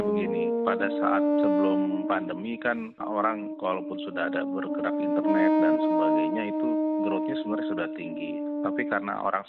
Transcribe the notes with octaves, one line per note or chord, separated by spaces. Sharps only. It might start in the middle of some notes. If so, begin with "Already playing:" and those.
Already playing: G#3
A#3
D4
D#4
D#4
D4
C#4
D4
D#4
D#4
D#4
D#4
D4